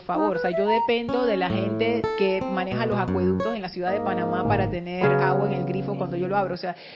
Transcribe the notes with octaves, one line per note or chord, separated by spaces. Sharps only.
D#4
B4
E5
A#5
C#4
A2
A4
C4
B2
B2
F#2
C#5
G#2 A#3 D#5
G1 A2
C#3 F#3 B3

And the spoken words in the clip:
favor. O sea, yo dependo de la gente que maneja los acueductos en la ciudad de Panamá para tener agua en el grifo cuando yo lo abro. O sea,